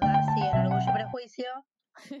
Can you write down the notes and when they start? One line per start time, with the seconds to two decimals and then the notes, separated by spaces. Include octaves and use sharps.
0.02 D3 A3 D4 G5
0.14 G5
0.28 A5
0.41 F#5
0.53 B2 F#3 C4 E5
0.71 F#5
0.87 G5